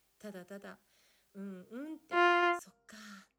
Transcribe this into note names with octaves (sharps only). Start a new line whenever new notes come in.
F4